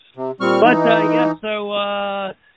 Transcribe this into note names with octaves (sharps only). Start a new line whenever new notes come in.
C3
A#2 G3 C4 C#6 F6
E3 D#4